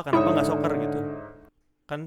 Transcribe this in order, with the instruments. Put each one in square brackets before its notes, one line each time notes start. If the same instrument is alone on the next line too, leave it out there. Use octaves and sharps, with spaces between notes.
[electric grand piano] G#2 D#4 D#6 [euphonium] D3 [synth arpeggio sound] E4 [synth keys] C#5 E5